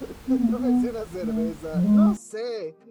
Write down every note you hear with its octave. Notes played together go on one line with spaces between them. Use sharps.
C4
B3
A3
B3
A3
F3
G#3